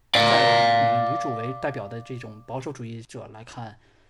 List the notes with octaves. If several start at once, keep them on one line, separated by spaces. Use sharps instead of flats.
D5 F5